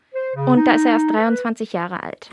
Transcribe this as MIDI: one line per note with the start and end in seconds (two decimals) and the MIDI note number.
0.15 0.31 72
0.36 0.57 49
0.57 1.14 63
1.17 1.42 71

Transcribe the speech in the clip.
und da ist er erst 23 Jahre alt.